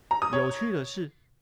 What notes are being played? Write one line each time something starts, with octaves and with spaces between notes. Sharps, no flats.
A#5
D#6
C#5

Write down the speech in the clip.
有趣的是，